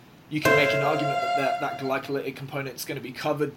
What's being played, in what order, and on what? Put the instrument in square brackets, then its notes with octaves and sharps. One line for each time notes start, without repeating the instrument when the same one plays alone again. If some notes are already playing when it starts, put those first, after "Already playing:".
[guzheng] C5 [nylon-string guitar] C#5 E5 [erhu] F5